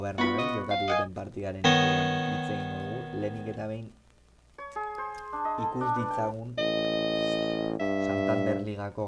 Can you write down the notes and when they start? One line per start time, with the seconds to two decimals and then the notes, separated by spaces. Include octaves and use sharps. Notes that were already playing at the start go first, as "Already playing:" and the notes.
0.18 B3 F4 F#4 B5
0.39 D#5
0.71 F5
0.88 D#5 F#5 G#5
1.64 D#3 B3 C#5 D#5
4.58 C#5
4.76 G#4
4.98 C5
5.33 D4
5.45 D#5
5.58 A4
5.81 D4
5.96 B4
6.10 G5
6.58 A1 D#5
7.80 G2 E5